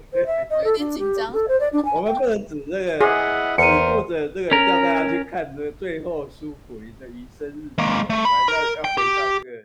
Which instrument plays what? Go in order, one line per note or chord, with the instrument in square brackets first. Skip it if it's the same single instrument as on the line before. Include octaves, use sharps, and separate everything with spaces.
[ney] C5
E5
D#5
A4
D4
G4
A4
C5
D5
D4
G#5
G5
[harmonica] E4 D#5 F#5 [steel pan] G#4
[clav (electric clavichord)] E2 [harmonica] A#4 C5 [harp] C#7 D#7
[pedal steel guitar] C#4 A#4
[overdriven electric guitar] G#3 A#3
A3
B5
A#4
G5
G4